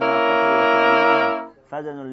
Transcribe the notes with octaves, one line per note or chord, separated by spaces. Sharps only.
A#3 C#4 E4 A#4